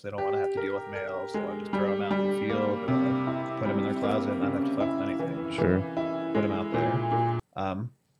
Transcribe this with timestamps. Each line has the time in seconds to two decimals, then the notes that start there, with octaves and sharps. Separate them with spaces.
0.18 G4
0.57 A#4
0.95 A#4
1.34 G#3
1.73 G3
2.11 G3
2.50 A#3
2.88 C3
3.27 E4
3.66 G3
4.03 A#3
4.42 C#3
4.80 E4
5.19 E3
5.58 E3
5.97 E4
6.35 G#3
6.74 A#2
7.11 A#2